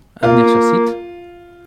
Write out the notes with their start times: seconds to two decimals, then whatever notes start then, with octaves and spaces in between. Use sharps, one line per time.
0.23 A#3 F4